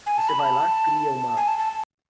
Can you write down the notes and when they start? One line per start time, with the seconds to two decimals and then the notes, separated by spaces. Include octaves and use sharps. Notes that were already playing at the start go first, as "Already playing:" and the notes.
0.06 G#5
0.18 A5
0.29 B5
0.39 A5
1.37 G#5
1.48 A5
1.58 A5